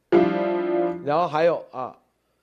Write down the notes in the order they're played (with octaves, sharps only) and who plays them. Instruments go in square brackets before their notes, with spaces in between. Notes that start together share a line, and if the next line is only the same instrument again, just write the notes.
[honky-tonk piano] F3 G3 D4 E4 F4